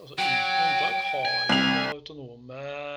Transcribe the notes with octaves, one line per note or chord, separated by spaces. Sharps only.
F#3 G5
G#5
C2 F7